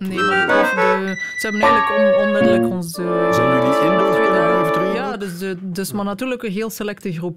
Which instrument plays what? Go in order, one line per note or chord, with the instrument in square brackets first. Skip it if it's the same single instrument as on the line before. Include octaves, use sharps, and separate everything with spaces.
[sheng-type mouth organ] E6 G6
G4 F6
B3 C#4 D#4 B4 F#5
C5
A4 B4 C#5
[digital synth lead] B6
[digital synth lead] C#5 [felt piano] A5 D6 A#6
[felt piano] A#2
[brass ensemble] A3 C#4 E4 A4 D5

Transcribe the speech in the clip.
Nee, maar de eh, prof, de, ze hebben eigenlijk on, onmiddellijk onze... Zijn jullie indoor kunnen dagen, blijven trainen? Ja, dus, de, dus maar natuurlijk een heel selecte groep.